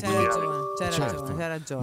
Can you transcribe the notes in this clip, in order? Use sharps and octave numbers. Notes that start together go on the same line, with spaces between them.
G4 D5 C#6
D6
C#6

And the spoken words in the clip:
c'hai ragione, c'hai Certo. ragione, c'hai ragione.